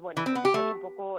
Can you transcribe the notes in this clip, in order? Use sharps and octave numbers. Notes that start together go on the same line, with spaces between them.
E3
C4
B3
G4
A3